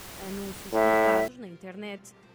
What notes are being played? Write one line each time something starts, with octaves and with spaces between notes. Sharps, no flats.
A2 E5